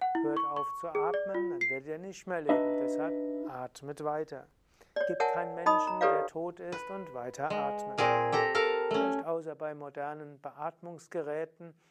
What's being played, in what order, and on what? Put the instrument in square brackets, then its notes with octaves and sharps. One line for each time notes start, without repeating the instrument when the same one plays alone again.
[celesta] F#5
E4
C#6
C#6
G#4
D5
F4
C7
[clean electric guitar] D4 D#4 F#4 B4 D#5 E5
[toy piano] C#5 D5
A#4 C#5 E5 F#5 G#5 A5
D#4 D#5 A5 B5 D#6
A#5
G4 A4 B4 C#5 D5 F5
[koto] B4
G#3
A#2 C4 G#4 A#4
G4 A4 A#5
A4 A#4 F5
A3 C#4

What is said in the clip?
Hört auf zu atmen, dann werdet ihr nicht mehr leben. Deshalb atmet weiter. Gibt keinen Menschen, der tot ist und weiter atmet. Vielleicht außer bei modernen Beatmungsgeräten,